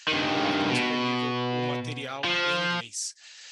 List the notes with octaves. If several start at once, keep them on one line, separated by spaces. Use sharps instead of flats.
G2 D#3
B2
F3